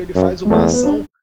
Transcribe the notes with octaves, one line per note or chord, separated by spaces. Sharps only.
F#2
G#3
E2 A3
B3
D4